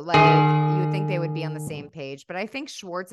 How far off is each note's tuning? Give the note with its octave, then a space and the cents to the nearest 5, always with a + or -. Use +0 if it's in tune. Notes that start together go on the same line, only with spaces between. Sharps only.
D#3 -45 G#4 +15